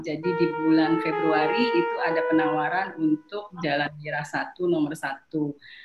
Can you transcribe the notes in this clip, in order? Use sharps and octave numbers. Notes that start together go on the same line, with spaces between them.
A#4
A#4
A4
G#4
A#4
B4